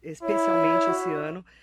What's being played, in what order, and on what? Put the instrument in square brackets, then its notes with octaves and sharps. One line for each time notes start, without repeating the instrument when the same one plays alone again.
[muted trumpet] E4 [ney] C#5
[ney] F#4